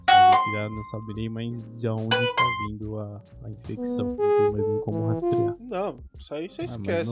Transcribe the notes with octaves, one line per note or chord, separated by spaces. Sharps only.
F#4
C6
B4
C6
B3
G#4
A4
E3
F4